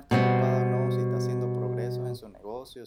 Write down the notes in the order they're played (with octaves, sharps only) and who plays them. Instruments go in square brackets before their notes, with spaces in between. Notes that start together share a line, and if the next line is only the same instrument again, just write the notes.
[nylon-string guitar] B2 G3 C4